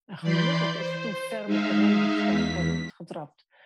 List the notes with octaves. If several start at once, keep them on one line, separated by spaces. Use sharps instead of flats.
E3 D5 B5 C6 G6
C5
G#3 D#4 E5 F5
E2 B6